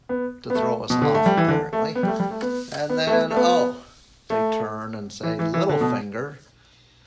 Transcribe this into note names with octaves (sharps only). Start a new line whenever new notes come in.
B3
B3
A3
B2
D3
A3
G3
E3
D3
A3
B3
G3
A3
G3
A3
B3
B3
A3
B3
A3
B3
A3
E3
E3
E3
D3
B2